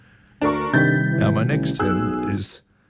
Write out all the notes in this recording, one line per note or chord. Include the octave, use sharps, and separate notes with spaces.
D2 D4 A#4 C#6
G2 C3 D#3 G3 G6 A6 B6
E3
A1
B1 G#4 E6 F#6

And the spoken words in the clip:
Now, my next hymn is